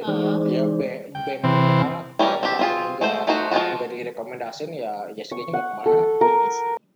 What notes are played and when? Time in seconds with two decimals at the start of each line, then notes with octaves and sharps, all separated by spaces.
0.08 E3 G#3 D#4 G#4 C5 D5
1.15 G5
1.44 C3 E3 C4
2.19 E3 G3 C#4 G#4 A#4
2.43 C4 D4 G4
2.59 C4 F4 G#4
3.01 G#3 A3 C5
3.27 A3 D#4 F#4 C5
3.51 F3 G#3 B3 F4 F#4
5.32 C#6
5.53 F#5
5.86 A4
6.21 A#4